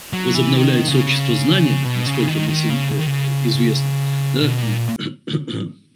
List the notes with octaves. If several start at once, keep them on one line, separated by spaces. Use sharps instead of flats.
F#3
E3
D#3
C#3
B2
C#3
D#3
D#3
C#3
C#3
D#3
C#3
B2
A#2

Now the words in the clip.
возобновляет сообщество знания, насколько мне э, известно. Да?